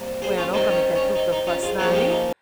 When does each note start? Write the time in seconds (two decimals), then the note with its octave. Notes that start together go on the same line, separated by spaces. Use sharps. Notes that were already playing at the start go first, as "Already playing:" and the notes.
Already playing: C3 G3 A#3
0.22 G#4 C5
0.38 C#4 F4
0.53 D#3 G3 C4 D#4
0.69 C#4
0.96 C#4
1.16 D#4
1.32 D#4
1.47 C#4 F4
1.63 F4 G#4
1.79 F3 A#3 C#4 F4 G#4
1.90 G#4
1.94 D#4 G4
2.09 D#4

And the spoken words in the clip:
olyanok, amiket tudtok használni.